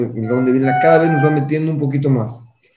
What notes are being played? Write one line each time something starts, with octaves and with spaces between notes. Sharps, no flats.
F5
F#5
G5